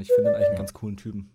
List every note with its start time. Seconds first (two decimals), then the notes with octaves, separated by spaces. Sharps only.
0.09 B4
0.24 D5
0.40 D5